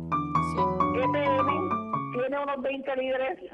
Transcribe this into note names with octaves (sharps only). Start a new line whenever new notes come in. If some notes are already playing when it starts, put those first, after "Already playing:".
Already playing: E2
D3 D6
E2 C#6
F#3 B5
G2 C#6
D3 B5
G2 B5
D6
F#3 C#6
A3 D6
C#3 C#6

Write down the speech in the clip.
sí. EPM tiene unos 20 líderes